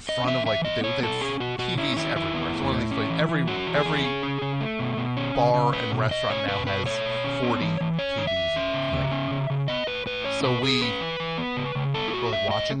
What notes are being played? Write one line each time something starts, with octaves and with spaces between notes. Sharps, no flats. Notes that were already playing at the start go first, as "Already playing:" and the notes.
C#4 D#5
E3 E5
E3 E5
B3 D#5
B2 C#5
B2 A4
C#4 G#4
B2 F#4
B2 F#4
C#4 E4
D#3 E4
D#3 E4
B3
A2
A2
C#4
E3
E3
C#4 F#4
E3
G#4
E3
C#4
C#3
C#3
A3
B2
B2
C#4
C#3
C#3
C#4 B4
B2
B2 D#5
C#4 C#5
B2 B4
B2 B4
A3 C#5
B2
C#4
B3
E3
E3
C#4 C#5
D#3
E5
D#3
C#4
C#3
C#3
C#4
C#3
C#3
B3 D#5
A2 B4
A2 B4
C#4 C#5
B2 B4
B2 G#4
C#4 B4
E3
E3
B3
C#3
C#3
B3 A4
E4
A2 F#4
A2 E5
A3 D#5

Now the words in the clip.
front of like they they had TVs everywhere. So one Yeah. of these places, every every bar and restaurant now has forty TVs in it. Yeah. Like, so we were like watching